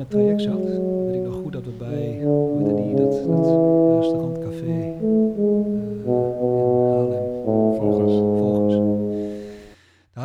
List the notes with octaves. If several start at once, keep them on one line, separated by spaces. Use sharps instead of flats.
G#3
F#3
D3
D3
G#2
C#3
E3
E3
A3
G#3
B2
B2
A2
G#2